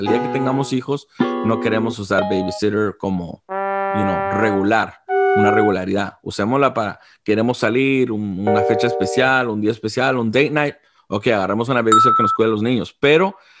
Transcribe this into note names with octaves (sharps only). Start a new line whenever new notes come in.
B2 B3 G#4
B3 F4 G4 G#4 B4 C#5
D#5 G#5
G3
G4 F#5
G4 A#4 D5 F#5
E6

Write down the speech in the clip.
El día que tengamos hijos, no queremos usar babysitter como, you know, regular una regularidad. Usémosla para, queremos salir, una fecha especial, un día especial, un date night. Ok, agarramos una babysitter que nos cuide a los niños, pero